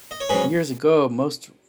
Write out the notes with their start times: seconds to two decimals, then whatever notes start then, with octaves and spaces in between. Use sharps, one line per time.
0.11 D#5
0.20 C#5
0.29 G#2 F#3 C#4 G#4 B4